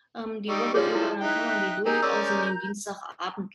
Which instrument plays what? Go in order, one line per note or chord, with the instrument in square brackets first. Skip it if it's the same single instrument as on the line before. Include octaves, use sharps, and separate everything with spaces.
[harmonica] G3 D#4 C#6 [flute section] G5 D#6 E6
[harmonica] F3 G3 G#3 [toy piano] G#4 C#5 [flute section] G6
[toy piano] E4 [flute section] A5
[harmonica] D#4 G5 [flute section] E5 F#6
[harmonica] D#4 G4 G#4 [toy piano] A#4 [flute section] A#5 G6
[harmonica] G#3 C#4 D5 [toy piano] E6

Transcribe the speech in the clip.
ähm, die Woche über, dann kann man die durchaus in den Dienstagabend